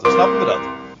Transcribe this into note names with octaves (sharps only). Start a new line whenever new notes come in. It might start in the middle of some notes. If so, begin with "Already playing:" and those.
C2 A#4 C6 D6 D7